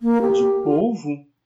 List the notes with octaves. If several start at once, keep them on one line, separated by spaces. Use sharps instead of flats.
A#3
G4
F4